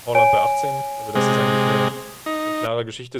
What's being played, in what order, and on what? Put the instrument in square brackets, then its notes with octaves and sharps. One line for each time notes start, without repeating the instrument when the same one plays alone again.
[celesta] C#5 G#5 D7
[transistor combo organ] C3 G#3
D#4